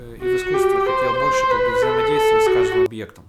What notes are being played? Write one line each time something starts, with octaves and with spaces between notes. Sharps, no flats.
F#4
G4
C5
C5
B4
A4
A4
F#4